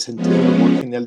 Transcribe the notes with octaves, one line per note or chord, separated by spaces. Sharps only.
F3 G#3 B3 C#4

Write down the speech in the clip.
sentido del humor genial